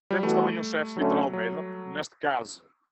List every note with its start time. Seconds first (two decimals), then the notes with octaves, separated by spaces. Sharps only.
0.11 G3
0.23 E3 G3 A3 B3 F#4 A4
0.96 D2 D3 F#3 A3 C#4
1.33 F#3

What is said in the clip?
Temos também o chefe Vitor Almeida, neste caso